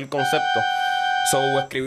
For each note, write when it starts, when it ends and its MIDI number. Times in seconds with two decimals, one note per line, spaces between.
0.18 1.61 78
0.18 1.61 79
0.18 1.61 91